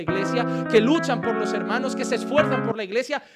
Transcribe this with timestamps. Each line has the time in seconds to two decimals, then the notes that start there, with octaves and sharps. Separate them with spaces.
0.08 E3 C4 D#4
0.66 D#4
0.95 E4
1.23 F#3 A3 C#4 F#4
2.38 C#3 G#3 C4 C#5
2.53 C5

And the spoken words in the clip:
iglesia, que luchan por los hermanos, que se esfuerzan por la iglesia.